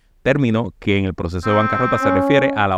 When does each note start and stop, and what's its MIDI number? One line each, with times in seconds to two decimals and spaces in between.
1.44 2.21 60
2.02 2.58 61